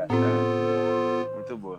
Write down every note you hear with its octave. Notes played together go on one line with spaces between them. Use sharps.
A2 B3 C4 F4 A4 C5